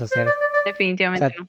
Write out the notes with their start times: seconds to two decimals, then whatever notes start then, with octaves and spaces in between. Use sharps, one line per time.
0.12 C5
0.26 D5
0.41 D5
0.54 D5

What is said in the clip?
hacer. Definitivamente.